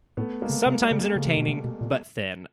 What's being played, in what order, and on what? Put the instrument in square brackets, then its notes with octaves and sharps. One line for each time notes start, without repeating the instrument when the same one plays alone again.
[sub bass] A2 [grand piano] A3 B3
[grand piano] G#3 A#3
[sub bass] C#3
C3
[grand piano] G3
[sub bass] C#3
[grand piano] G3 A3
[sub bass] C#3
C3
B2
C3
B2
A#2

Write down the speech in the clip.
sometimes entertaining, but thin.